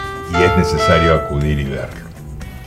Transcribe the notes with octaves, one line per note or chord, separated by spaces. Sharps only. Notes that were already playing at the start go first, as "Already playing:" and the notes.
Already playing: G4
A4 F5
E5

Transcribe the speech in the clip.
y es necesario acudir y verlo.